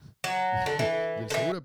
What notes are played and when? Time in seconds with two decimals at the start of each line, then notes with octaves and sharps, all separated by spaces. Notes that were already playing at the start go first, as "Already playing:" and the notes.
0.24 F#3
0.66 D3
0.79 E3
1.30 D3
1.34 E3